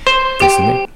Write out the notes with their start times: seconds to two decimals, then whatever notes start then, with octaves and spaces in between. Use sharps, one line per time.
0.07 C5
0.40 G4 G5